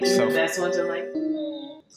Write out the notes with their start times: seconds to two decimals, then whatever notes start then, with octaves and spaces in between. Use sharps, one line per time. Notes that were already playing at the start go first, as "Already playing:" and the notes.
0.01 B3 G4 C#5 A6 B6
1.15 D#4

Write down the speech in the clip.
even Self- the best ones are like, mm,